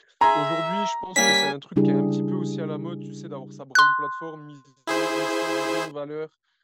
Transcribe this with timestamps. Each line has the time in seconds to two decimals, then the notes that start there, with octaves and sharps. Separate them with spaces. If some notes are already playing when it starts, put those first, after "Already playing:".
0.21 G#4 E5 G#5 A#5 C6
1.16 G3 A#3 C#4 G#5 B6
1.76 C#3 G3 D4 E4 G4 G#4
3.75 C6 F#6
4.87 E4 G#4 C5